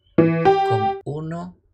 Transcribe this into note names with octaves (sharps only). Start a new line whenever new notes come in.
E3
G4